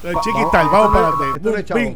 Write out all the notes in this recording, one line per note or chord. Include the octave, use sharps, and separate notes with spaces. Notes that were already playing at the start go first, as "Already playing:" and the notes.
A#5 C#6
G#5 B5
B5 D#6
C#6 E6
C#6 E6